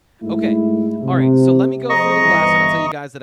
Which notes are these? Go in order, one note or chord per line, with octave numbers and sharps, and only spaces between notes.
G#2 A3 E4
C3
F2 G#4 C5 D#5 A#5 C#6
G1 E3